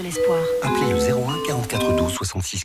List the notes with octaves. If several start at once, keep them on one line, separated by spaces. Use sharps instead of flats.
D#4 B4
G#3 B3 C4 F#4 G#4
A3 B4 F#5 E6
C4 D4 A4
F#5
B3 C4 G4 D#5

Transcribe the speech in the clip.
l'espoir. Appelez le 01 44 12 66